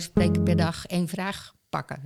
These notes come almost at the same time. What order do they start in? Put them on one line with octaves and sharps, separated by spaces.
G#3 F#2 E3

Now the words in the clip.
van spreken per dag één vraag pakken.